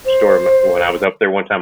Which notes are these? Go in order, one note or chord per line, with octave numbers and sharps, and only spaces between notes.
C5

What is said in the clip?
story when I was up there one time.